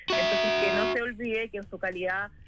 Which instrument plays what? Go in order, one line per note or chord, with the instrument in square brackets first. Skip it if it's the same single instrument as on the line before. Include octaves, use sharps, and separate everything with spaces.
[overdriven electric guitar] F#4 E5